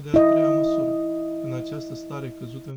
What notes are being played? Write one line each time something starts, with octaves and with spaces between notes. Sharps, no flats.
E4 D#5